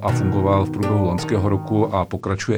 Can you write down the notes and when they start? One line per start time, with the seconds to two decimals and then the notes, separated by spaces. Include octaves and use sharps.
0.08 B2 D#3
0.83 D4 G4
1.18 D#3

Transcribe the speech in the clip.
a fungoval v průběhu loňského roku a pokračuje